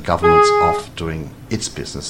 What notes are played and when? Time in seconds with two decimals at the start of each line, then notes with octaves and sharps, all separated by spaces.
0.23 G#4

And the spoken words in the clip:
government's off doing its business.